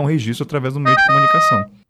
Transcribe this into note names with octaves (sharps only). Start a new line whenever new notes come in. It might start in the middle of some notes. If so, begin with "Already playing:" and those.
D#5
G5
D#5